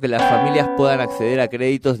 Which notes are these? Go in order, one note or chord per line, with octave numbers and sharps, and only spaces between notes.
B3 C#4 G5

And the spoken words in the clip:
que las familias puedan acceder a créditos